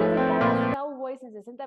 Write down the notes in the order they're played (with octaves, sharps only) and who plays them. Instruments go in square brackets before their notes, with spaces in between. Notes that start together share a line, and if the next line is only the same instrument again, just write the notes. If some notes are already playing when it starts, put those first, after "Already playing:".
Already playing: [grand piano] G#2 F3 A3 [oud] B4 C#5
[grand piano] C4
A#2